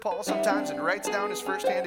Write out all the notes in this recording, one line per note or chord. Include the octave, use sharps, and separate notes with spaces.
B4
G3 D4 D#4 E5 F#5
C4 D4
B3 G#4 A5
C#4
C5 F#5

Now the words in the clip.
Paul sometimes and writes down his firsthand